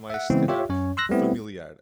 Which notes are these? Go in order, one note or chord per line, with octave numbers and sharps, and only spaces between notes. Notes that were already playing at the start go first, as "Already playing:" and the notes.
E5 F#5
C#3 E3 G#3 B3 C4 E4
F4 G4 C#5 E5
F#2 C#4 C#5
C6 E6 F#6 A#6
G3 A3 B3 C4 E4